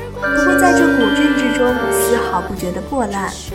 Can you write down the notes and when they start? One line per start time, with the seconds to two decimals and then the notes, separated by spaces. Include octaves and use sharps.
0.23 C#4 D5 F6 G6
0.67 A#4
1.01 D4 G7
1.75 A2 G3 A#3 G4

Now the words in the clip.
不过在这古镇之中，丝毫不觉得破烂，